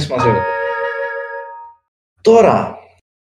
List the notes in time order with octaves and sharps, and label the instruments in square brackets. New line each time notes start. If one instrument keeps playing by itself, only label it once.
[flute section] A#4 C#5 G#6 [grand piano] A#5 D#6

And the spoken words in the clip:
συμμαζεύεται. Τώρα,